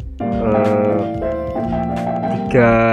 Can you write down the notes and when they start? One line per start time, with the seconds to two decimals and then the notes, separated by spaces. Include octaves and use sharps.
0.20 A#2 G3 A#3 D5 F5
0.48 F5
0.54 E5 G5
0.88 A2 E3 A3 D5 F5
1.22 C5 E5
1.55 A#2 F3 A3 E5 G5
1.72 E5 G5
1.89 D5 F5
2.06 E5 G5
2.23 C3 G3 A#3 E5 G5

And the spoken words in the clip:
Uh, tiga